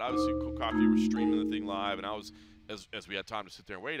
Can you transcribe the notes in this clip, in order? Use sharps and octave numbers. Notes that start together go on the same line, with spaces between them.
D2 A#2 D#4 C5 D6
A3 A#3 D#4 F4 E6 G#6
D#4 G#4 A#4 G#5